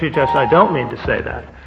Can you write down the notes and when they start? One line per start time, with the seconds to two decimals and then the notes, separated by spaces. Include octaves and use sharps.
0.14 A#5
0.21 G5
0.29 A#5
0.36 G#5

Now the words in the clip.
Chief Justice, I don't mean to say that.